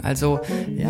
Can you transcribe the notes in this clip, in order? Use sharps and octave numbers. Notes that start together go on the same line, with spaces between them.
C#2
A#4 D5 F#5
F#3 A3 A#3 F#4 C5 C#5
D3 G#3